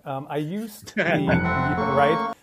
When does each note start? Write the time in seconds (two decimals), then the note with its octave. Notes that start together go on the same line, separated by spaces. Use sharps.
1.05 E3 G3
1.27 F1 F#6 C#7
1.44 C4 E5 F#5
1.77 A3 A#3 C#4 C#6